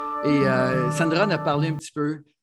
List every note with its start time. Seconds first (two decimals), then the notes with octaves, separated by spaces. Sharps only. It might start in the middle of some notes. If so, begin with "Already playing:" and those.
Already playing: D4 A4 D5
0.29 C4
0.41 G3
0.47 F#3
0.59 F#3
0.73 D#3
0.86 D#3
1.54 D3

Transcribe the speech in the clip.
Et euh, Sandra en a parlé un petit peu.